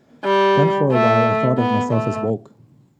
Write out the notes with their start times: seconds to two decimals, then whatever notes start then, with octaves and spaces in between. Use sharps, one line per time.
0.24 G3
0.92 A3
1.58 B3
1.92 A3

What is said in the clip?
Then for a while I thought of myself as woke